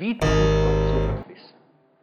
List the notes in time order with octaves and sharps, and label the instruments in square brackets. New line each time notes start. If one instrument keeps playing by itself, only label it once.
[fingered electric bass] G#1 [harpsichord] D#2